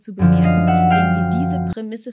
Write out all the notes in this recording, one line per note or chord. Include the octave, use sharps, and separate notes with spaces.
F#2 D3 F3
D#5 F5
E5 F#5
F5 G5